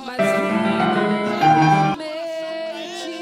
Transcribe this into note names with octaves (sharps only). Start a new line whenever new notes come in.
G3 E5
G3
A2
G3
F3 F#5
G#3
G#3
A#2
D#3 G5
D#3
G5
G3